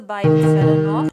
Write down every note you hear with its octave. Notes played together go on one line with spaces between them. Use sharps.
D#3
D#3
D#3